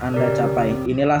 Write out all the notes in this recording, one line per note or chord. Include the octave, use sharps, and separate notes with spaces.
C#3 G4 A#4 D5
C4